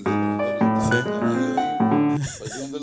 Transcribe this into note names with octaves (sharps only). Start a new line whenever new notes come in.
G#2
D5
A2
F#6
G#3
A#2
C4
F#5
A2
D3